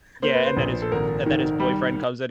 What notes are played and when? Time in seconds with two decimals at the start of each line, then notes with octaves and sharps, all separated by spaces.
0.22 A#3 C5
0.34 B4
0.45 C5
0.57 A#1
0.82 A4
0.92 G#1 A#4
1.26 D#3
1.60 G3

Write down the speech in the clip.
Yeah, and then his and then his boyfriend comes in.